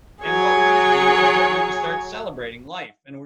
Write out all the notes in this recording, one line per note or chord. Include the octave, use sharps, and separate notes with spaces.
F#3 G#4 C#5